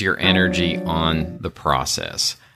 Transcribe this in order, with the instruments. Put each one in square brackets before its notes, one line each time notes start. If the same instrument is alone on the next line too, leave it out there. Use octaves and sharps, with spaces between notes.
[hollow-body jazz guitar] F3 D4 [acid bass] F#3